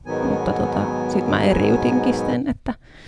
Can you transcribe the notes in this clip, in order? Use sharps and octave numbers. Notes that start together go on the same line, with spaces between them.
G#2 B2 D#3 F#3 B3 G#5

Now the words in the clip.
Mutta tota, sitten mä eriytinkin sen, että,